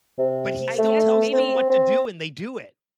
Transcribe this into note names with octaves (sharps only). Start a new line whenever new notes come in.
C3
A3
C4
C4